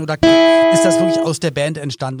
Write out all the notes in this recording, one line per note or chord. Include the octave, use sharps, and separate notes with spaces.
E4 G#4